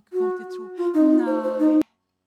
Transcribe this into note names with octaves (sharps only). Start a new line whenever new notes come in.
F#4
F4
D#4
F4
C5
C5
D#4